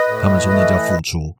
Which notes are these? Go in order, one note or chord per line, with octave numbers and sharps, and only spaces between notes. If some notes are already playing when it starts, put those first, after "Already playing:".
Already playing: B4 D#5
A2
E3 A3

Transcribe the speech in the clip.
他们说那叫付出，